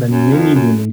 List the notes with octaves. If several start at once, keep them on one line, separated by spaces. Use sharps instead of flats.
F#2
F2
F#2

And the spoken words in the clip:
و نمی‌دونیم